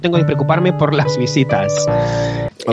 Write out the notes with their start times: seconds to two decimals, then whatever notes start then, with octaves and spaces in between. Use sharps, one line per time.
0.14 D3
0.55 G#4
1.05 B4
1.49 D5
1.87 A#1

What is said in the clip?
tengo que preocuparme por las visitas. Oh.